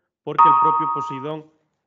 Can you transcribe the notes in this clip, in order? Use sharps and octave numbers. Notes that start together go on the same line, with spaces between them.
A#5 C#6 D#6